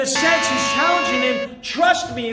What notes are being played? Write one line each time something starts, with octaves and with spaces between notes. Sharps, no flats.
C#5 A5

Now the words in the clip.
a sense, he's challenging him trust me,